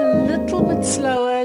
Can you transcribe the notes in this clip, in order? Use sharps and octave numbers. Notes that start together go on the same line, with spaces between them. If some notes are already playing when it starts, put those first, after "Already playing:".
Already playing: D#5
D#2 D#3 G#3 C4 D#4
G2 D#3 G#3 C4 F4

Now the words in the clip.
a little bit slower,